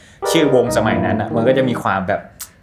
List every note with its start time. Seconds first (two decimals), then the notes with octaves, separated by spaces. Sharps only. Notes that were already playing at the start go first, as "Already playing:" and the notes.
0.22 G4 G#4 A#4 B4 D5 D#5
0.67 C2 D#4 D#5
0.87 G2 A#2 A#3 E4
1.31 D#3 G3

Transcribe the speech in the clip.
ชื่อวงสมัยนั้นอะมันก็จะมีความแบบ